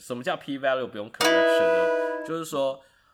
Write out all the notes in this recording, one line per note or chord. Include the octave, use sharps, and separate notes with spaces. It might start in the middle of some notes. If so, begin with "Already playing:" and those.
D#4 E4 B4